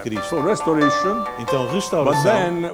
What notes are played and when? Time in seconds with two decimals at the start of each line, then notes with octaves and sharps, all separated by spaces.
0.15 G3 D5
0.37 D3
0.60 D3
0.81 G3 D5
1.04 G3
1.26 B2
1.47 B2 C5
1.69 F#3
1.91 F#3
2.13 E3 A4
2.34 E3